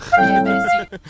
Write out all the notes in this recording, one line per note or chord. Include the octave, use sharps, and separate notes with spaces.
F5
A2 G3 C4 G5
F5
F5